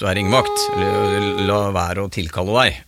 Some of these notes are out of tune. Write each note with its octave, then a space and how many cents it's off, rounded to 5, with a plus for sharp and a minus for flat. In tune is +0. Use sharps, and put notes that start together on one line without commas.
G#4 -10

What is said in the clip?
du er ringevakt. Eller la være å tilkalle deg.